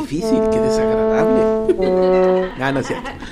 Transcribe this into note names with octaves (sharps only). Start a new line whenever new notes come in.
A3
F#3